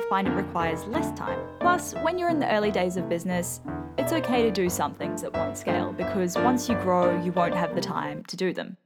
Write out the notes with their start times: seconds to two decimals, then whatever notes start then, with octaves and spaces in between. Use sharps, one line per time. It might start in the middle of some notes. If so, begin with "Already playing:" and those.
Already playing: A#4
0.25 F2 D3 F3 A#3
0.60 F1
0.93 F2 D3 A3
1.27 F1 C5
1.61 F2 D3 A3 D5
1.96 E2 E5
2.29 C3 E3 A3
2.62 E2 E5
2.97 C3 E3 A3
3.31 E1
3.65 E2 D3
3.98 E1 E5
4.07 D5
4.15 C5
4.24 D5
4.32 E2 D3
4.66 G1
4.99 G2 F3 A3
5.34 G1 E5
5.68 G2 F3 A3 C5
6.01 G1 E5
6.35 G2 F3 A#3 D5
6.69 G1 D5
7.02 G2 F3 A#3 D5
7.36 D2 D5
7.44 C5
7.52 D5
7.70 C3 G3 A#3
8.04 C5